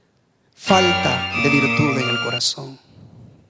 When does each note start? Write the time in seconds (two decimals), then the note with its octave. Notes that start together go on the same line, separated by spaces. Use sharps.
0.66 F#2 G3 G4 F6
1.32 A#2 D6 D#6 E7
2.00 F6